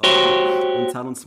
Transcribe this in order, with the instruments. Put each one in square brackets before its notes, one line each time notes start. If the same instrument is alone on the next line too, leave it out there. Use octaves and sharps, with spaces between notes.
[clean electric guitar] F#4 G4 C5 C#5